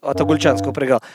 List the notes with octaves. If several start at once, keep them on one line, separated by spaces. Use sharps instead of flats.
F#2
G2
G2